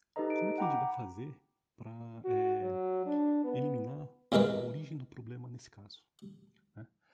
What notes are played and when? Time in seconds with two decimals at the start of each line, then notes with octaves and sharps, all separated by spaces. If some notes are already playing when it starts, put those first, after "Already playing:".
0.16 D#4 G4 A4 B4 D#5 A#5
0.30 D7
0.58 F#5 G5 A#5 B5 D6
2.25 F#4
2.62 F#3
3.06 D4
3.44 B3
4.32 E2 C3 G#3 A#4 B4